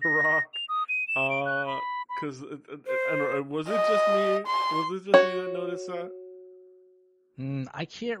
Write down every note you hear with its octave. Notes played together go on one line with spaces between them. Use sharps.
A#6
F7
D#6
D#7
E7
D7
F#6
B5
B5
C5
D#5
C6
F#4 C#5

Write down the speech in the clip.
rock? Uh, Cause it, it, I don't know, was it just me? Was it just me that noticed that? Mm, I can't